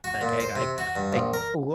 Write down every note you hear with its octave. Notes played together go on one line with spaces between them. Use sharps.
F#4
A#2
C5
C3
F#4
G2
A#1
A#4